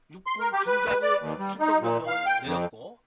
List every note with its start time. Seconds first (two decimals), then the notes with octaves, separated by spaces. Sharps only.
0.27 C6
0.40 A#4
0.53 G4
0.67 B4
1.03 D5
1.20 D#2
1.39 G3
1.60 D#4
1.81 A#2
2.07 F5
2.26 G5
2.44 F2